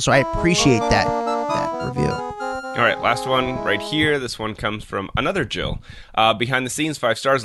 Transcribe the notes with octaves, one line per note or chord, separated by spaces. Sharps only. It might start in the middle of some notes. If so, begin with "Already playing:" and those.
E4
G#3
A#3 C#6
D4 D6
A#3
D4 E6
E4 D#6
B3
F6
B3
F6
G#4
C4 F6
C4
G#4
C4
E4
G#3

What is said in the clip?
So I appreciate that that review. All right, last one right here. This one comes from another Jill. Uh, behind the scenes, five stars.